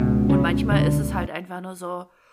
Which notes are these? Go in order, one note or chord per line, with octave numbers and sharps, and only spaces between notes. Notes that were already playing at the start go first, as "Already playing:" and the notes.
Already playing: C#2 B2
C#3 C#4
D3 D4